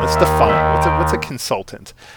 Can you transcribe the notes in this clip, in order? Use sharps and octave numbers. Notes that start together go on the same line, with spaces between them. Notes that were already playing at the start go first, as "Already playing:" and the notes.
Already playing: D#2 D#3
E5
D#2 D#3 E5
G5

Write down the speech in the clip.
Let's define it. What's a what's a consultant?